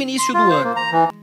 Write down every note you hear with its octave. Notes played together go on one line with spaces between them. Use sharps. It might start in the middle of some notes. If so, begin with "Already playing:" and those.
C6
F4
C5
A#3
A#5
E3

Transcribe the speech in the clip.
início do ano.